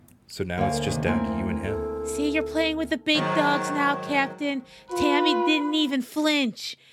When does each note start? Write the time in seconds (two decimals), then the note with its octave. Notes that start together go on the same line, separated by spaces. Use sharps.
0.58 D2 A#3 A#4 C#5 F5 G#5
0.87 C3 D#3
1.06 A3 A#3 C4 E4 G#5
1.65 A4
3.15 G#2 D#3 F#3
4.92 F4 B4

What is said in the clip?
So now it's just down to you and him. See, you're playing with the big dogs now, Captain. Tammy didn't even flinch.